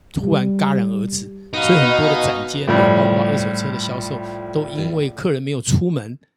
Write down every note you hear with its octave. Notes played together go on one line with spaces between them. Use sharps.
G3
B2 D#4 B4 F5
A2 F3 G3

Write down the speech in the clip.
突然戛然而止，所以很多的展间呐、啊，包括二手车的销售，都因为客人没有出门，